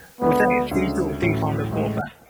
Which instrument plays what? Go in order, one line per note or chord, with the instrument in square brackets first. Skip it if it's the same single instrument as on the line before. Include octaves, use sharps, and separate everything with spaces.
[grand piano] D2 D3 G#3 D4 [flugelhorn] B3
[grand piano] D2 C#3 G#3 C#4
A1 A2 F#3 C#4 E4
A1 A2 G#3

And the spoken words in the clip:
不再追究对方的过犯，